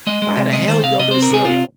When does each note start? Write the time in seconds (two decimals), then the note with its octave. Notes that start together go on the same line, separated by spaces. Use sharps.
0.07 G#3 D#5
0.22 G#3
0.37 C3
0.53 G#3 D#5
0.68 D#3 C5
0.83 C3 F5
0.99 C3 D#5
1.11 C4 C5
1.22 A#4
1.31 C3 G#4
1.45 C3 F4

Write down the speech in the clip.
How the hell are you gonna do cereal?